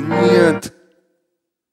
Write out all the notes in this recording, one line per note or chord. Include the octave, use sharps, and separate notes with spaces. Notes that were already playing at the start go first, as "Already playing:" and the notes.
Already playing: A2
G3 A#3 F4 A#4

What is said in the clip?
Нет.